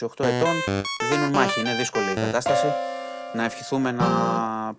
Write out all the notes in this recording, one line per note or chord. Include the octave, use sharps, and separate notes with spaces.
B2
C5
G2
C#6
A4
F4
G3
D5
G5
G4
A2
C4 C#5 D5 F5
A#2 F3 G3 C4 G4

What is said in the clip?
28 ετών. Δίνουν μάχη. Είναι δύσκολη η κατάσταση. Να ευχηθούμε να